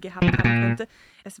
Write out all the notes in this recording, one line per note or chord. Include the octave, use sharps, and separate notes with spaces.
F3
A#2
B2
A2
A#2